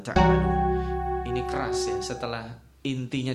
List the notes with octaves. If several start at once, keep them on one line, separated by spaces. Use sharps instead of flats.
C2 E3 G3 F#4 F#5 G5 A#5 G#6